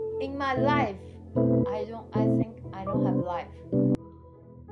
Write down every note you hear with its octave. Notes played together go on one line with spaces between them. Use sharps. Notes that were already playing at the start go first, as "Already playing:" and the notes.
Already playing: A4
B2 A3 C4 E4
B2 A3 C4 E4 B4
B2 A3 C4 E4
D5
C3 G3 B3 D4 C5
C3 G3 B3 D4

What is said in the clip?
in my life, I don't. I think I don't have life.